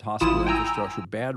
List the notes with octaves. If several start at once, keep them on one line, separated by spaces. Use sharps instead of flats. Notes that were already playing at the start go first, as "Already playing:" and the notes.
A1 E4 F4 D#6 E7
G5 G#5 A#5 E6